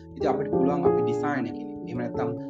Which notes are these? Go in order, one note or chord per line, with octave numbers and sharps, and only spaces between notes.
G#3 G4
F3 G4
A#2 G#4
B3
G#3
F3
A#2 A4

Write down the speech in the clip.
ඉති අපට පුළුවන් අපි ඩිසායන කෙනෙ එමනත්තම්